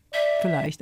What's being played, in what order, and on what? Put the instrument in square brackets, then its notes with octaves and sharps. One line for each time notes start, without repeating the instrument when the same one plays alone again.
[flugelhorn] D5 [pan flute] E5